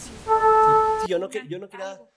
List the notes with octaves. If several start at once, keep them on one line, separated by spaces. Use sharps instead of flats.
A4